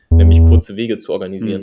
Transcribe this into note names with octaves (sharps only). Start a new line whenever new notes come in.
E2